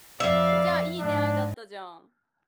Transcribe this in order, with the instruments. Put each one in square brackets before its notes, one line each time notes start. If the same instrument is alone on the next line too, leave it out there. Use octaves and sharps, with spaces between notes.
[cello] F2 F5 [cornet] D5 [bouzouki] E5
[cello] G#2 [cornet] D4